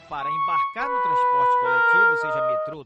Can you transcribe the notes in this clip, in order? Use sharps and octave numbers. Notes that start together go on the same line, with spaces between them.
C#6
B4
A#4
D#5